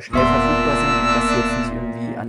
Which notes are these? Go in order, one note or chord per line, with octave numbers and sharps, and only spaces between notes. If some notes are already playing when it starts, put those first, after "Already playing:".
E1 A#2 B3 C4 D4 E5 C6 E6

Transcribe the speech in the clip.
schnell verfügbar sind und dass sie jetzt nicht irgendwie an